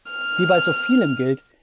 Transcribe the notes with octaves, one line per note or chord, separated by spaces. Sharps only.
F6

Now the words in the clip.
Wie bei so vielem gilt,